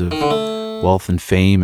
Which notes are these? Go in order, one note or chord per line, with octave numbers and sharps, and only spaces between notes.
D#3
D3
A3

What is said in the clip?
of wealth and fame